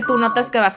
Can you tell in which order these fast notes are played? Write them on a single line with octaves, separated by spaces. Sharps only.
F#6 D6 C#6